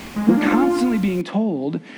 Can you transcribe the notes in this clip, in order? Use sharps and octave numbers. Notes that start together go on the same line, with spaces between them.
G#3
A#3
D4
F4